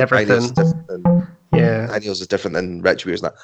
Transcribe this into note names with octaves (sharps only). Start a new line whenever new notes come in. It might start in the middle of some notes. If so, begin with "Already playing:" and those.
E3
F3
E3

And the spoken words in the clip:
everything. Nine is different than Yeah, nine is different than retributors and that.